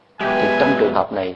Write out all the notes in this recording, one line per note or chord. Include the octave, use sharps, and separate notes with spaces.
B2 F#3 G#3 G4 B4 E5 G#5